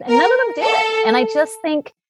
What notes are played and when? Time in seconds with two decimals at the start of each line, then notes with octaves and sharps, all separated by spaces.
0.08 A#4
0.62 A4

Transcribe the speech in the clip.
And none of them did. And I just think